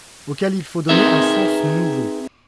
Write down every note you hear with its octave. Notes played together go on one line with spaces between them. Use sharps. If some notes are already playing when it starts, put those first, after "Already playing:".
C4 D#4 G#4 A#4 B4 E5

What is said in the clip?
auquel il faut donner un sens nouveau.